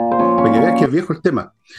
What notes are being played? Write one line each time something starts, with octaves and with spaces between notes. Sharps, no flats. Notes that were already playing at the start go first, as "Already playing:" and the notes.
Already playing: A#2
C5
F3 C#4 C#5
C#4 C#5
A#2
C#4 C#5